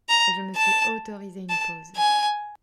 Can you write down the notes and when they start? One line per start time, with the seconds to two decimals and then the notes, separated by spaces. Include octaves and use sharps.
0.09 A#5
0.56 A5
1.49 A5
1.96 G#5